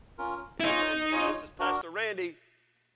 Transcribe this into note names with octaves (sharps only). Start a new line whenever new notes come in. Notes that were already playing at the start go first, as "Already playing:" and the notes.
C#4 F4 A#4
E4
D#4 F4 G#4 C#5
F4 G#4 C#5
D4 F#4 A#4